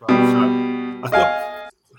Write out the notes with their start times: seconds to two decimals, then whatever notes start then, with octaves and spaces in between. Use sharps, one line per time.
0.09 B2 G3
1.12 D#5 F5 G#5